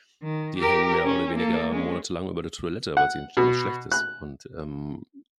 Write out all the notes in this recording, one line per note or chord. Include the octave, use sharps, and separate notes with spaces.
D#3
G4 A#4
C#4
A#3 A4
G#3 C#4
F#5
B2
F#6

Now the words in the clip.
die hängen mehr oder weniger monatelang über der Toilette, weil es ihnen ständig schlecht ist. Und ähm,